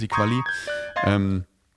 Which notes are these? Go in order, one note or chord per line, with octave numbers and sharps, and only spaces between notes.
A#5 C6 C#6 D#6 G6 G#6
G6 G#6
D5 F#6
D#5 F5 C6 G#6 A6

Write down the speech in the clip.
League Quali. Ähm,